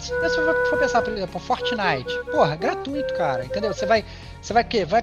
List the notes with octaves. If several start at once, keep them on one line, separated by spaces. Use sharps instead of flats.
B4
B4
G#4
B4
B4
G4
C5
C5
D5
C5